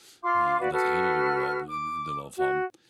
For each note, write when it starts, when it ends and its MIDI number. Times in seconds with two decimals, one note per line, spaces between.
0.23 0.57 65
0.23 0.57 77
0.23 0.57 84
0.23 0.57 86
0.59 0.67 66
0.59 0.67 71
0.59 0.67 74
0.59 0.67 77
0.72 1.59 66
0.72 1.59 69
0.72 1.59 71
0.72 1.59 89
1.69 2.20 86
2.37 2.64 66